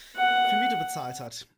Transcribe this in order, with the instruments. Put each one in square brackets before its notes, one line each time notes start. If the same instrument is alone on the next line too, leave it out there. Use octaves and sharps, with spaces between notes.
[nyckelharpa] F#5